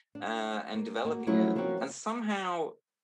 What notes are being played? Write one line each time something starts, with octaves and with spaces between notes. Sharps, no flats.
D4
A#3
A#3 F#4
F3 F#3 A3 C#4 E4 F4
F3 A#3 C4 C#4 F#4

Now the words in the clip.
uh, and developing it. And somehow